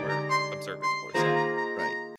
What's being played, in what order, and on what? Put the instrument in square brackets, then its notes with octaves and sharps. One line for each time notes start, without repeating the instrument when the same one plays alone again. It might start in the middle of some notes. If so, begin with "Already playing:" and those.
Already playing: [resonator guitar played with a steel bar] D3 G#3 D#4 G4 D5
[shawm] A#5
C6
C6
[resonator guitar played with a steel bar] D#3 A#3 F4 G#4 C5 [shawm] A#5
[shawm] A#5
A#5
A#5